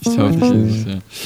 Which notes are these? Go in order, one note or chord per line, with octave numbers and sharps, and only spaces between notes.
A#3
C#4
E3
B3
A2